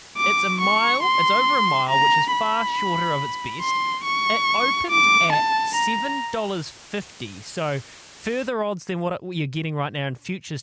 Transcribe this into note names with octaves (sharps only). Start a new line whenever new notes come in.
D6
C#6
C6
A#5
B5
C6
C#6
D6
A5
A#5